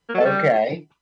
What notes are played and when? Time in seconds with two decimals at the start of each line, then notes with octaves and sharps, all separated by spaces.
0.09 A#3
0.15 F#3
0.20 A4
0.25 G3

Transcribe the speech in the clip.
Okay.